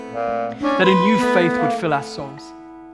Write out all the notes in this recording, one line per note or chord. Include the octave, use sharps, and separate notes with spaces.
A#2
C#4 D4
B4 C6
B3
A#3